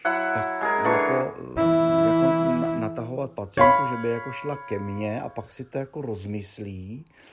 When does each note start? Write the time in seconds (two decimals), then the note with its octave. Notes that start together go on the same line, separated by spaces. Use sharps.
0.05 F#3 E4 F#5
0.61 G#3 G#4 A#4
0.84 D3 E3 C#6
1.56 E3 E4
3.57 C#5 F5 B5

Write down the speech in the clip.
tak jako, jako natahovat pacinku, že by jako šla ke mně a pak si to jako rozmyslí